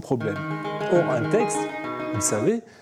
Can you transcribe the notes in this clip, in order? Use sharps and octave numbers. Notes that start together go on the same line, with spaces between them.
D#3
D#3
G#3
G#3
G#3
D#3
D#3
G#3
G#4
D#4
D#4
B2
D#4
B2
D#4